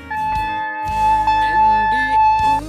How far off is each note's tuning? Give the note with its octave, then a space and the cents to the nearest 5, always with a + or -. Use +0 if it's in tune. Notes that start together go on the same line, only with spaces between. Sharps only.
A5 -25
A5 -20